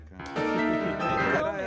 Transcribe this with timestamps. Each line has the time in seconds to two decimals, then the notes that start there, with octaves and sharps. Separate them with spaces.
0.19 C#2
0.36 A#3 D#4 A4 A#4 D5
0.58 D#4 E5 B6
0.79 D3 G3
1.00 F3 G5 D#6 E6 E7
1.17 F#2 C#3 G3 G6 B6 C7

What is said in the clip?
cara? é, a ideia então, era meu...